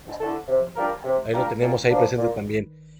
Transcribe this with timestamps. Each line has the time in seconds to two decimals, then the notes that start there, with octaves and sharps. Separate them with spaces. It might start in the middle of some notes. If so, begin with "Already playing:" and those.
0.21 D3 A3 E4 A4
0.48 C3
0.76 G3 D4 F4 A#4
1.04 C3
1.33 G3 D4 F4 A#4
1.61 A#2
1.90 F3 A#3 D4
2.17 A#2